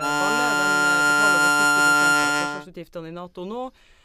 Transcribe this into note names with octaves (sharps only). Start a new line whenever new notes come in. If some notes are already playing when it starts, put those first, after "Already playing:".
D3 F6